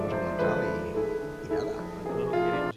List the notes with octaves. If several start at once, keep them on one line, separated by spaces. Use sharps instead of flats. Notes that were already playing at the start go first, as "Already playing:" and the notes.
Already playing: E2 D3 F3 G#3 D5 E5
E2 C5
D3 F3 G#3 B4
D3
A3 E4 G#4
D3
A3 E4 G#4
F2
C3 E3 G#4
F2 F4
D4